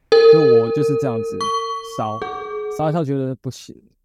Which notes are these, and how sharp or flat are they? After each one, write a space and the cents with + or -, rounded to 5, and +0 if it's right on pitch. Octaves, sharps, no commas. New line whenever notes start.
A#4 -40
C#6 +25
G#4 +25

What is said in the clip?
所以我就是这样子烧，烧一烧觉得不行，